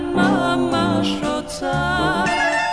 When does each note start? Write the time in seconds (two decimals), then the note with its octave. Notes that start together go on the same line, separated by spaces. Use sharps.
0.14 G2 C3
0.76 G2
1.98 G#2 D#3
2.14 G2